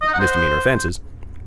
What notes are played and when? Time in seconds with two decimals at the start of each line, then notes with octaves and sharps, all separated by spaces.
0.02 D#5
0.08 D#4
0.14 F#5
0.20 C5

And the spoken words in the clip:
misdemeanor offenses.